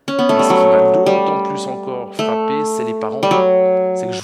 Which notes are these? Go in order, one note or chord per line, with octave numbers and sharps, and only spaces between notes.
C#4
B3
A3
G3
F#3
G3
A3
G3
F#3